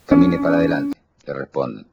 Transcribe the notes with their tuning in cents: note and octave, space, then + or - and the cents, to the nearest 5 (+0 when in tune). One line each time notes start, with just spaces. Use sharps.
C#4 +35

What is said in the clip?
Camine para adelante, le responden.